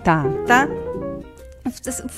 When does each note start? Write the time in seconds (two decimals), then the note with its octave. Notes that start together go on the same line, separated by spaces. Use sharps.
0.23 E2 G4
0.35 G#4
0.46 C#3 E3 G3 G#4
0.59 A#4
0.70 E2 A#4
0.86 B4
0.94 C#3 E3 G3
1.01 C#5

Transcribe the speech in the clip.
Tá. Tá?